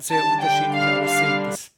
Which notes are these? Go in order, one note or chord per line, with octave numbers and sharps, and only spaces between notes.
D3 G3 D4 A5
G5
F5
F5